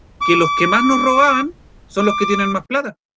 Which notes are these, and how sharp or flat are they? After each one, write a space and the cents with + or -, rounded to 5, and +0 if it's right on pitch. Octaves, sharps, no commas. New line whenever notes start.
D6 -30
D6 +10